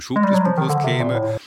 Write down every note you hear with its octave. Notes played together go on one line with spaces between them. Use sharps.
G#3
G3
F#3
F3
D#3
D3
C3
A#2
A2